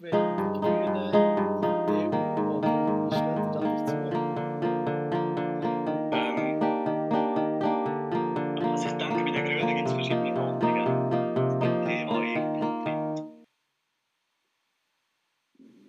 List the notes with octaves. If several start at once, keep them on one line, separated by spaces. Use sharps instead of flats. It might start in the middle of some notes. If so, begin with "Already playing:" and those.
F3 G#3 D#4
G2
F3 G#3 D#4
G2
F3 G#3 D#4
G2
F3 G#3 D#4
G#2
D#3 A#3
G#2
D#3 A#3
G#2
D#3 A#3
G#2
D#3 A#3
D3
F3 A#3
D3
F3 A#3
D3
F3 A#3
D3
F3 A#3
D#3
A#3 D4 G4
D#3
A#3 D4 G4
D#3
A#3 D4 G4
D#3
A#3 D4 G4
D3
F3 A#3
D3
F3 A#3
D3
F3 A#3
D3
F3 A#3
C3
F3 A#3 D#4
C3
F3 A#3 D#4
C3
F3 A#3 D#4
C3
F3 A#3 D#4
D#3
A#3 F4
D#3
A#3 F4
D#3